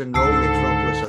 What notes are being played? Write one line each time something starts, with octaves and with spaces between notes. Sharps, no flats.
C#2 G#2 D3 G#3 A4 A5 E6 C7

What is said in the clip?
in Rome, the Acropolis. I.